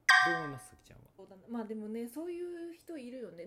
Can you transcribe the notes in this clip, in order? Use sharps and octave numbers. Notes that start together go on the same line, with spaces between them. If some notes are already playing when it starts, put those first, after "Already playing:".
F#5 C6 D6 G6 A#6